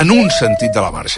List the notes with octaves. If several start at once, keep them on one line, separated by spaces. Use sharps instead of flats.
C#5
D#5
E5
E5
D#5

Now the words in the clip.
en un sentit de la marxa.